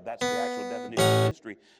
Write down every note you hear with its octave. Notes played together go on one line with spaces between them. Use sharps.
B3
A1 C#4 F#5 A#5